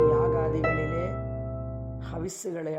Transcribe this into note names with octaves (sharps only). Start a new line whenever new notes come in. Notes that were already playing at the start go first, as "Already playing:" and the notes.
Already playing: C2 A#2 A3 C4 A#4 C5
E5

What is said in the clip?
யாகாதிகளிலே ஹவிஸுகளை